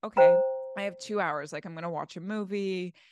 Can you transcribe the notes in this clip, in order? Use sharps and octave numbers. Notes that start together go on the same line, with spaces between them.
C5 G5 A#5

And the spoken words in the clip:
okay I have two hours. Like, I'm going to watch a movie